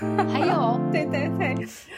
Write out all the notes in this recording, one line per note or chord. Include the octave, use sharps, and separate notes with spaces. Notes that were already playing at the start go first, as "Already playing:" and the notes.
Already playing: A2 A3 D#4 G4
D3 F3 A3 C4 F4
A2 F3 A3 C4